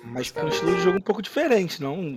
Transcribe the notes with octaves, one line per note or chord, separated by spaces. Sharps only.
A#4
G4
G4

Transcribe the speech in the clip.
Mas com um estilo de jogo um pouco diferente, não?